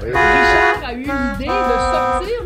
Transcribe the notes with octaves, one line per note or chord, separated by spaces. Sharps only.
F4 F#4 G#4 B4
C#4
B3 C4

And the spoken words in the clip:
Richard a eu l'idée de sortir